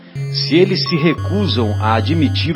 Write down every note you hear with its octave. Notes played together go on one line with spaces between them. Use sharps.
C#3
C#6
G2